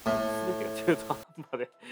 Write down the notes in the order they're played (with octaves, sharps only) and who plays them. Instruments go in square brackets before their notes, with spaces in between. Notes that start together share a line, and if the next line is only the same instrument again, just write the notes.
[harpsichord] A2